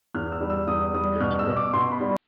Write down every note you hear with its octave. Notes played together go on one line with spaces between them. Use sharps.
E2 F6
E6
G3
E6
E2 D#6
G3 D#6
B2 F6
E6
B2
D6
B2 C6
B5
G3